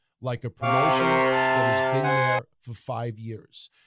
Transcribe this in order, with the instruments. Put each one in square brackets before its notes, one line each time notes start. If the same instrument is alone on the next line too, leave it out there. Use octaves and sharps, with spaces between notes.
[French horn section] C3 [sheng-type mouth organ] F5 C#6 D6
[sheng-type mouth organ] A#4 C5 C#6
A5 F6
C5 F#5 G#5